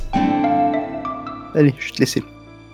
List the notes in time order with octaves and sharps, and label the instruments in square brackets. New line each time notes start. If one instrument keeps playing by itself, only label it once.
[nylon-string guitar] D3 A3 C4 E4 [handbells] G5
[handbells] F5
E5
D6
E6